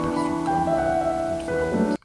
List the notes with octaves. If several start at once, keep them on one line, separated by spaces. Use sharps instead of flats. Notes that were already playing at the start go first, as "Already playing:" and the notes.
Already playing: E3 B3 D4 C#6
B5
G5
E5
F#5
E5
B4
F#3 A3 D4